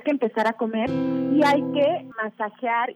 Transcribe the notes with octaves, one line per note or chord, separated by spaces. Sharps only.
B2 E3 C4